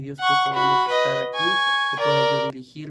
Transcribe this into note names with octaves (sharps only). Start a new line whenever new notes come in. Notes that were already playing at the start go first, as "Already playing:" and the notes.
F#5 C#6
F#4 B5
B4 D#5
G#5 C#6
A#4 D5